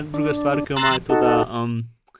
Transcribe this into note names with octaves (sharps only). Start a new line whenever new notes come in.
D4
A#5 C6 E6 F#6 A6
D#4 F#4 A4